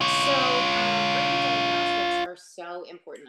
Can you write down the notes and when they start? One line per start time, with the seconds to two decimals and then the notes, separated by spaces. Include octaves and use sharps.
0.01 F4 C#5